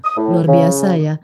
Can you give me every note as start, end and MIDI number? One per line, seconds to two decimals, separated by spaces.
0.04 0.17 87
0.17 0.37 45
0.47 0.91 49